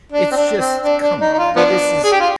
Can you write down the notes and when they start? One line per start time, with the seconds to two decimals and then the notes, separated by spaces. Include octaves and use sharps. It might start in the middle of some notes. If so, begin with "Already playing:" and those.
0.12 D4
0.31 C4
0.36 D4
0.60 C4
0.84 D4
1.02 D4
1.20 D#4
1.33 D#4
1.38 F4
1.56 F3 B3 D4
2.03 G#4
2.11 G4
2.20 F4